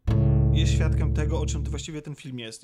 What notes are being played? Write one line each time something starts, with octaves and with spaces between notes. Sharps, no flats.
C#2 A2